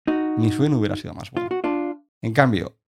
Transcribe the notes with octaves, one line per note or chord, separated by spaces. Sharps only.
D#4 F#4
F4
F#4
D4 F4